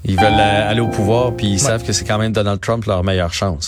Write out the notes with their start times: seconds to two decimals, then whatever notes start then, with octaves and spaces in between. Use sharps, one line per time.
0.18 D3 A3 D#4 G5
0.85 A#2 F3 C4